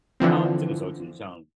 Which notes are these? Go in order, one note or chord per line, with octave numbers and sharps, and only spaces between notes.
D3 E3 F3 C4